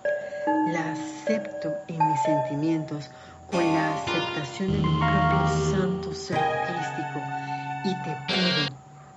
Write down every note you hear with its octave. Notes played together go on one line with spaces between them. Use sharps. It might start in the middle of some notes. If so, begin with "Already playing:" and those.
D5
D#4
D5
A5
D#5
G3 G#3 C#4 D4 F4
F4 A#4 B4 D5
E2 A2 D#3
C6
F5 A#5 C#6
G4
C#3 A#4 D#5 G5 G#5
F#5 A5
F#3 A#3 C5 E5 F#5